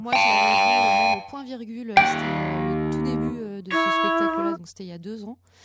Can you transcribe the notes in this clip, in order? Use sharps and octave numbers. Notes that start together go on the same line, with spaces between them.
G5 A5
D#2 F#5 G5
E4 C#5